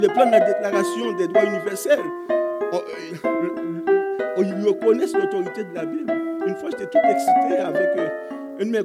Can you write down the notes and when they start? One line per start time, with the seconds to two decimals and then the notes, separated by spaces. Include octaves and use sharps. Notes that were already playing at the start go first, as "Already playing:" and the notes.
Already playing: F4
0.08 G#4
0.17 F#5
0.26 F5
0.33 E5
0.41 B4 D#5
0.72 F4
1.04 F4
1.34 G#4 E5
1.66 B4
1.98 F4
2.29 F4 D#5
2.61 G#4
2.93 B4
3.24 E4 C5
3.57 E4
3.87 G4
4.19 B4 D#5
4.51 E4
4.82 E4
5.14 G4
5.46 B4
5.77 E4
6.08 E4 E5
6.41 G4
6.72 B4
6.95 E5
7.03 C#4 F5
7.27 F#5
7.36 C#4
7.50 C#5
7.67 F4
7.75 D5
7.98 A4 D#5
8.30 C#4